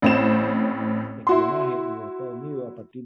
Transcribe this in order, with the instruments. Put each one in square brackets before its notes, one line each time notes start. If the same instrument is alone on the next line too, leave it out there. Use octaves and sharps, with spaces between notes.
[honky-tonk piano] A1 A2 C4 C5 E7
E4 F#4 C6